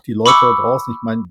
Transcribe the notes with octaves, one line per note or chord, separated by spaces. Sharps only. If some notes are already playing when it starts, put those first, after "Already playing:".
B5 C#6 D6 E6 C#7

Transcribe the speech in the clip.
die Leute da draußen, ich meine,